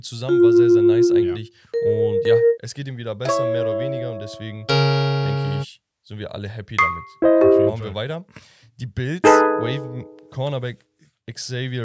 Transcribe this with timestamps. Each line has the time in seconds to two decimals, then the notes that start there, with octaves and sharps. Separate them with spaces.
0.29 F4
1.74 A#4
2.25 A#4
3.25 E4 C#5
4.69 C#3 A#4
6.79 C#6 D#6 C7
7.22 E4 C5 D#5
7.41 G4
9.24 D#4 G#4 A4 B4